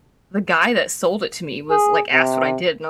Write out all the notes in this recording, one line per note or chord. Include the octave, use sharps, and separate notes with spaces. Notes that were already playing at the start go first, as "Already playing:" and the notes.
G#4
C3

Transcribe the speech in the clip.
the guy that sold it to me was like asked what I did and I